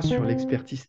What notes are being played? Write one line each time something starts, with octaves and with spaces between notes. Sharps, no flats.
D#3
B3
C3
C4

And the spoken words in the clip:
sur l'expertise